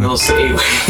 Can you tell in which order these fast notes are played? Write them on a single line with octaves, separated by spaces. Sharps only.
D#7 C7 F#7 F#6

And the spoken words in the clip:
No sé, güey.